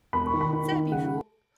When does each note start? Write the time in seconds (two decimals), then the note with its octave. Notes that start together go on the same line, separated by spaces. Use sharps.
0.13 E1 B5
0.27 C#6
0.33 D#3
0.41 B5
0.53 D#3
0.72 D#3
0.92 C#3 F#5